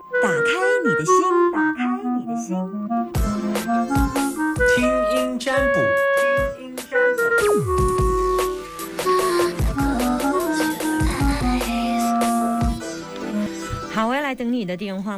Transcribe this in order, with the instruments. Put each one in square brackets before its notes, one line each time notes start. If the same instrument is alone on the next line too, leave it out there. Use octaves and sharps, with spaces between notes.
[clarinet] B4
B4
A#4
B4
A#4
F#4
F#4
F4
D#4
B3
B3
A#3
F#3
G#3
A#3
G#3
G#3
A#3
C#4
C#4
D#4
B4
D#5
C#5
B4
A#4
A#4
G#4
F#4
F#4
F#4
F4
C#4
A#3
B3
C#4
F#4
F4
D#4
D#4
C#4
B3
A#3
G#3